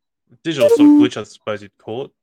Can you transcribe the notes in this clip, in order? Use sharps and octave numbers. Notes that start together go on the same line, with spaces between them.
D5
A#4
D4